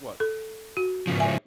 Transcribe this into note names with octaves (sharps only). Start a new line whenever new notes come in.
A4
F#4
G#2 C#3 F3
E5 G#5